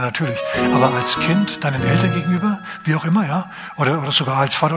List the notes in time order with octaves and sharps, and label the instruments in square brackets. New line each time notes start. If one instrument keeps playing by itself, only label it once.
[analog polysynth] C#5
D#5
[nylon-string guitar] G#3 B3 F#4 [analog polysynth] D#5
[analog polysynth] A#5 C#6
B5 D#6
A#5 C#6
E6 G#6
[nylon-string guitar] D#3 A#3 D#4 [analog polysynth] F#6 A#6
[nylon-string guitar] A#2 F#3 A#3 C#4 [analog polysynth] E6 G#6
[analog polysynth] E6 G#6